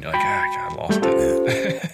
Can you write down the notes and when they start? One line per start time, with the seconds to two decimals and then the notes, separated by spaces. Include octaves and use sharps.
0.14 F#4 G5 B5
0.89 G3 A3 G6
1.02 C#4 F4 G4 A4 C5